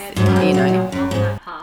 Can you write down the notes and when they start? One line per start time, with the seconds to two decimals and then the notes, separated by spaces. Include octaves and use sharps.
0.16 G#2 F#3
0.26 F#2
0.36 G#2
0.54 A#2
0.92 F#2
1.11 G#2